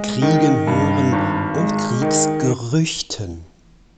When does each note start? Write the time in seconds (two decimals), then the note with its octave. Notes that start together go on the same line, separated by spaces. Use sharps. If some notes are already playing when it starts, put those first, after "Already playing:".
Already playing: G#3
0.22 D#3
0.67 G2
1.12 G#1
1.57 G#3
2.02 D#3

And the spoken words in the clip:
Kriegen hören und Kriegsgerüchten.